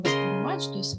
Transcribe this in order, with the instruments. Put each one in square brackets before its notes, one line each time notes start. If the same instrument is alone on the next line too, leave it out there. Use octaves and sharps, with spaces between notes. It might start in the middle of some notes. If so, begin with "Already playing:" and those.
[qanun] C#3 A#4 D#5 C6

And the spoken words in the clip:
воспринимают, что если